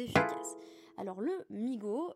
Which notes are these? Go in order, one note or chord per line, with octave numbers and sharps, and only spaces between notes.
E4 F4 G#4 A4 B4 F5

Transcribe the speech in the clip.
efficace? Alors le migo,